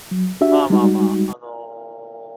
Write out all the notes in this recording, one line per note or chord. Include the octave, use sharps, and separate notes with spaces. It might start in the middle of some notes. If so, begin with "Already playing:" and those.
F#3
D4 F#4 G4 E5
G3 G#3 D#4 F#4